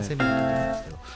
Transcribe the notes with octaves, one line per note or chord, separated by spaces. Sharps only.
C3 A3 C4 E4 F5 G#6